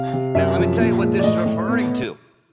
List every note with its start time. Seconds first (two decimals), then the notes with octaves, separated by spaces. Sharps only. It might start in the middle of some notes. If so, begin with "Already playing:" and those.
Already playing: C3 F5
0.13 C3
0.35 F#2 E5
0.58 F3
0.80 A#2
1.01 G#3
1.19 D5
1.24 A2 D#5
1.46 A2
1.68 B3